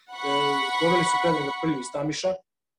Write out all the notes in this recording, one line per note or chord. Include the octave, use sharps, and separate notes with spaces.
F#5 B5 C#6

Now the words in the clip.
E, doveli su Predraga Prlju iz Tamiša,